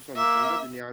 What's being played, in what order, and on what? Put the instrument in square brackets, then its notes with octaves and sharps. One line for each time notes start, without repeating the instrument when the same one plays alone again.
[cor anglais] A#3 [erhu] E5